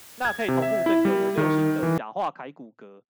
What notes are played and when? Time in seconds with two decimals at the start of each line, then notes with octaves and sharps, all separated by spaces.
0.25 G#6
0.48 C3
0.62 E5
0.86 E4
1.05 G3
1.37 D#3
1.83 E3